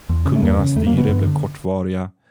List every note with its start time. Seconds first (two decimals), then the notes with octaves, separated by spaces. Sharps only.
0.09 E2
0.25 C#3
0.36 A3
0.42 E2 A#3
0.59 C#3
0.76 E2 A3
0.87 A#3
0.93 C#3
0.98 B3
1.09 G2
1.26 D3